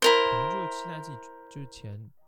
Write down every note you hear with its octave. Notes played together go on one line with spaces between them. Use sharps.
E4 A#4 C5